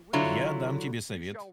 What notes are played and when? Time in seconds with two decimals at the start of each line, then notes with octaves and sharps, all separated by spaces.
0.13 D3 F#3 E4 F4 C#5